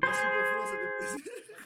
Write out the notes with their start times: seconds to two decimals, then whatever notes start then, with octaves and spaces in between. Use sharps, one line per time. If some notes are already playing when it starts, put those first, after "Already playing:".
0.03 G#4 C5